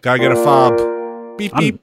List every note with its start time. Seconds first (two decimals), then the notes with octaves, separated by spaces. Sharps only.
0.18 A#3 F4 A#4 D5 G5
0.50 F4 A#4 D5 G5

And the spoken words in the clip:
Gotta get a fob. Beep beep.